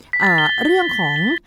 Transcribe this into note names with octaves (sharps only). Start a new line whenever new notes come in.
B6
A6
G7
G7